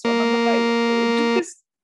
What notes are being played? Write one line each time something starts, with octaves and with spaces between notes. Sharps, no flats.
A#3